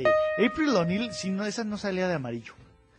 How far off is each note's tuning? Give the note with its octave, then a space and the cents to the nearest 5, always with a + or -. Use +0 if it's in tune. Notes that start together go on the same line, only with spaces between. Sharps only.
D#5 -10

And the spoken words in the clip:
y April O'Neil, sí, no, esa no salía de amarillo.